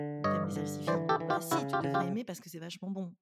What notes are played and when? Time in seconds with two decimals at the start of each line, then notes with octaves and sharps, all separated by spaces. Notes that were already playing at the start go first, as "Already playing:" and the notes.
Already playing: D3
0.24 G2 C#5 D#5
0.56 D3
0.87 E3 C5 D5
1.09 G4 A4
1.20 E3
1.30 F4 G4
1.51 C#3 E4 F#4
1.73 F4 G4
1.84 C#3
1.94 F4 G4